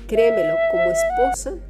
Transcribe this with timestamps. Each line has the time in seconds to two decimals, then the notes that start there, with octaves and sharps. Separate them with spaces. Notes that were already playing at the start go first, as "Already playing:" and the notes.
0.15 E5
1.10 F#5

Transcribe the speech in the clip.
créemelo, como esposa